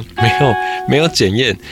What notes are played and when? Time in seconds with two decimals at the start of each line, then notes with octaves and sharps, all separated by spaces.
0.18 F#4 G#5